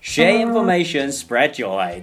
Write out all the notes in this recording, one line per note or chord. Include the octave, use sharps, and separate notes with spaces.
A#3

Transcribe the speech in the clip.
，Share information, spread joy。